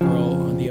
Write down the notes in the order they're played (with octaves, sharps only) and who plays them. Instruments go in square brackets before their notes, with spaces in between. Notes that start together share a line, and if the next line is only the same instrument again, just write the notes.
[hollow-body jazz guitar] F2 C#3 F3